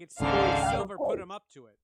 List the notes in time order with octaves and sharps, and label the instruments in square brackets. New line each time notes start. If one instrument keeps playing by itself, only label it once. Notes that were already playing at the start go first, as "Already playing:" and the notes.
[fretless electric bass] G#1 C#2 C#4 [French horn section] G#2 D3 [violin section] F5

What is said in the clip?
It seemed like was out of Silver put him up to it.